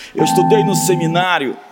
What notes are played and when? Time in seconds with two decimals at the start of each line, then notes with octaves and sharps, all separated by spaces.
0.19 E3 A3 C4 G5 A5
0.60 D#3 G3 B3
1.01 E3 G3 A#3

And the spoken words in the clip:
Eu estudei no seminário,